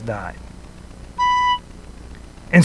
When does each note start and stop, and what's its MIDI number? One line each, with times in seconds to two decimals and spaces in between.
1.18 1.52 83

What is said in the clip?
died. And